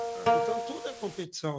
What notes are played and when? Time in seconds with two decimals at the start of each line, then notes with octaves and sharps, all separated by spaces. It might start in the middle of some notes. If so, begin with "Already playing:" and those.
Already playing: A#3
0.26 A#3